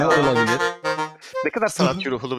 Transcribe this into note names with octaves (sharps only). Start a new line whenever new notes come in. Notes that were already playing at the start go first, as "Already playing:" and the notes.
F3 D#5
D#3
D#3 A#4
F3
F3 A#4
D#3 C5
D#3
C5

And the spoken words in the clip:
ne olabilir? Ne kadar sanatçı ruhlu.